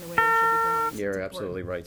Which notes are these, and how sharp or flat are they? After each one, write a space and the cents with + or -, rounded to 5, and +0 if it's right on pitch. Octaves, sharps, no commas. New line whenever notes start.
A#4 -45